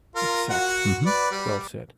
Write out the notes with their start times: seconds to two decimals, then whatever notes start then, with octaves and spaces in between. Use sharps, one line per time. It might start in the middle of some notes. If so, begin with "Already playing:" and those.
0.15 F4 A#4
0.50 F#4 F#5
1.06 B4 D5
1.31 G3